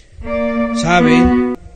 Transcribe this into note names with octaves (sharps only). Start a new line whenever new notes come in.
A#3 D5
B3 F#4